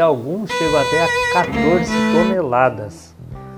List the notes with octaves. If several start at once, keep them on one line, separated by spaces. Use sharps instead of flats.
B4
D2 A#3
A3 B4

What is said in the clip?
alguns chegam até a 14 toneladas.